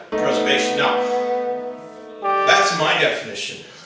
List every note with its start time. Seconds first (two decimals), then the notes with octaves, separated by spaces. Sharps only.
0.12 A3 B3 D#4
2.24 G4 D5